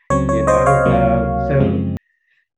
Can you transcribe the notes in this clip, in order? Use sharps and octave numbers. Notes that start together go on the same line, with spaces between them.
C#2 C#3 F#3 C4 C#5
C#5
C5 D#5
C#5 F5
C#2 C3 F#3 A#3
F#2 C#3 F3 G#3 C4